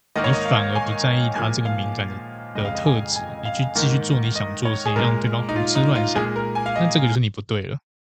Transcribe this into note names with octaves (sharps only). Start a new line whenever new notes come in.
G#2 D#3 A#3 D#5
C#5
D#5
F5
G#5
A#2 F3 G#3 G#5
F5
F2 C#3 G#3 D#5
F5
D#5
G#5
G#5
F5
G#2 D#3 A#3
D#5
C#5
G#4
A#2 G#3 A#4
D#4
F4
D#4
F4
A#2 G#3 G#4
A#4
G#5
F5
D#5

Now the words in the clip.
你反而不在意他这个敏感的的特质，你去继续做你想做的事情，让对方胡思乱想，那这个就是你不对了，